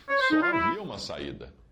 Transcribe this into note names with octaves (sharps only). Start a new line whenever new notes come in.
C#5
C5
D#4
F4
E4